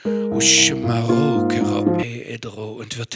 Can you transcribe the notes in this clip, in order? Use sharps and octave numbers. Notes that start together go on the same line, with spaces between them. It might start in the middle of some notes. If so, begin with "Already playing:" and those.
G#3 A#4
C2
C2
A#2
A#3 F4
G#2
G#2
F3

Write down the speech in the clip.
Und wird